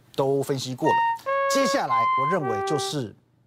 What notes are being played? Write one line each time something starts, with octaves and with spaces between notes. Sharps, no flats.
A#5
C#5
C6
G4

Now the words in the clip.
都分析过了，接下来我认为就是